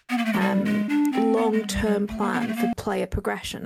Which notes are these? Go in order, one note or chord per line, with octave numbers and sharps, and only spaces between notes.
B3
A#3
A3
G#3
G3
G#3
D4
C4
B3
G#3
G3
G3
A3
A#3
B3
A#3
A3
A#3